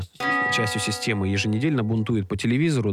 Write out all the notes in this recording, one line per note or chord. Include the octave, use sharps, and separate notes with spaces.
B3 C#4